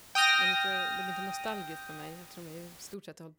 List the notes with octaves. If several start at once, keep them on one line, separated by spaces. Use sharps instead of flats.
G5 D#6 F6 A#6